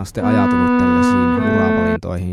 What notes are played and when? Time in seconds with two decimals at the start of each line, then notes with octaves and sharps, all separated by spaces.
0.21 B3
1.39 A3